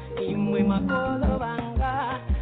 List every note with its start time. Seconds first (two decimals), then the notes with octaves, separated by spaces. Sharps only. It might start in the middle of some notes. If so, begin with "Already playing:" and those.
0.10 A#4
0.28 G#1
0.47 A#4
0.59 C2
0.76 F#2
0.89 F6
1.07 C4
1.23 B1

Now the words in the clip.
imwe makolo banga